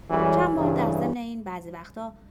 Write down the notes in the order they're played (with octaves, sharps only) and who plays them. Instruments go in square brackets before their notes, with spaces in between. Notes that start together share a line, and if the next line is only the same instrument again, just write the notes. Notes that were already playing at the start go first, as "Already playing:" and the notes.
[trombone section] F#2 E3 G3 G#3 C#4 G#4
C2 G2 C#3 E3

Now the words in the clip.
چند بار در ضمن این بعضی وقتا